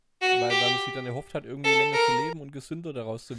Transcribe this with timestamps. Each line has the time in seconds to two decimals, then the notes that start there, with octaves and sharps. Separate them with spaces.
0.22 F#4
0.50 G4
1.64 A4
1.93 A#4